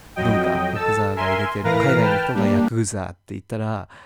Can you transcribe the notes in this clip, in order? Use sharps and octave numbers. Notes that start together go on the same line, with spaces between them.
F2 F#3 D#5 G5
A4 A5 E6
A#4 E5 G#5 C6
A2 E3 A#4 B4 F5 A#6
B4 G5 A5 F6
G3 A#3 D4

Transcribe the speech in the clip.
文化ヤクザが入れてる海外の人がヤクザって言ったら